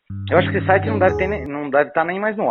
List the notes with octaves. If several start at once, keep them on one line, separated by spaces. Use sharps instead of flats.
G2
D#3 G3 C#4
G2
D#3 G3 C#4
D#2 G#4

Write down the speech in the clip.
Eu acho que esse site não deve, ter, não deve estar tá nem mais no